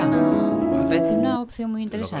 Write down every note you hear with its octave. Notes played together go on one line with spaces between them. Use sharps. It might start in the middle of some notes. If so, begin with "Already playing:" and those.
Already playing: D#3 C#4 D#4
B3 E4
G#3 E4
A#2
E4
C#4
E3 E4
G#2